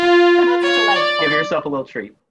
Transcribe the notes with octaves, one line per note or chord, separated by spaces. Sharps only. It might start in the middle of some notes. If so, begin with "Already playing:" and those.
Already playing: F4
C#5
D5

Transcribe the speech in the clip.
That's delightful. Give yourself a little treat.